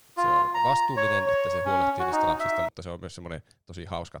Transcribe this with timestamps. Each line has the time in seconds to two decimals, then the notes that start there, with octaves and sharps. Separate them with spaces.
0.17 F4
0.54 A#5
0.97 C#5
1.27 C#5
1.65 C#4
1.99 F#4
2.12 D#4
2.40 E5